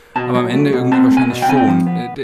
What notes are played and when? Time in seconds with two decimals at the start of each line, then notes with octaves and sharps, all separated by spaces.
0.16 B2 A5
0.35 F#3
0.53 A3
0.73 B2
0.92 C4 A5
1.11 A3
1.17 G#5
1.30 B2
1.42 G5
1.49 C4 G#5
1.57 G5
1.67 F3
1.87 B3